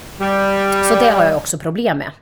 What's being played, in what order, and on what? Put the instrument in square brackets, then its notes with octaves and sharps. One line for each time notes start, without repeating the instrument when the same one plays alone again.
[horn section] G3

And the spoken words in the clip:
Så det har jag också problem med.